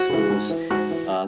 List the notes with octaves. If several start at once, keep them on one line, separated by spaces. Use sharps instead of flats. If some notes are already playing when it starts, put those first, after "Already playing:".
Already playing: F#4
C#3 E3
G#2
E3
G#2 F#4
E3